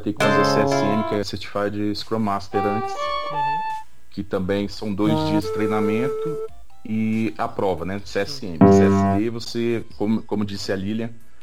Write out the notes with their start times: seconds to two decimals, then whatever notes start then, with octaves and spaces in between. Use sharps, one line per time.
0.20 C#3 G#3 A4 C5
0.71 E4 F4
2.52 G4 G5
2.97 D5 C#6
3.33 A5
5.05 D#3
5.43 A4
8.61 G2